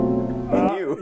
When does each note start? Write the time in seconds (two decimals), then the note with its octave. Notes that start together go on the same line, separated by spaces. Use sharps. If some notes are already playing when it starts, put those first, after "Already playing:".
Already playing: B2 F#3 A3 C4 F4
0.52 G3 B3 D4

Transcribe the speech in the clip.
In Uh, you.